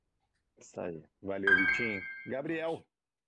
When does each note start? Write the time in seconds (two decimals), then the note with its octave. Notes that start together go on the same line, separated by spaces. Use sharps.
1.47 G6
1.58 C#7
1.68 C7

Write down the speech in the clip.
Isso aí. Valeu, Vitinho. Gabriel,